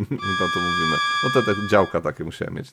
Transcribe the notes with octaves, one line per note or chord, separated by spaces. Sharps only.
D6 G#6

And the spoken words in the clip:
na to mówimy. No te, te działka takie musiałem mieć